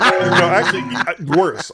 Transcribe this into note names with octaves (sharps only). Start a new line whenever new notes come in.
F#4 C5 C#5 D#5 G5 G#5
A#2 D3 D#3 F#3 B3 F4
B3 C4